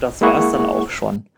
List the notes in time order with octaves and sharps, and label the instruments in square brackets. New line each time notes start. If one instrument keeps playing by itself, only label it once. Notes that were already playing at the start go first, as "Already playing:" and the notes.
[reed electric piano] G#3 A#3 E4 G#4 F#5 C#6